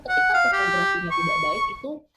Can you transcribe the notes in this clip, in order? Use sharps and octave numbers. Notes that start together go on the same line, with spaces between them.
F#5
F5
G4
C#6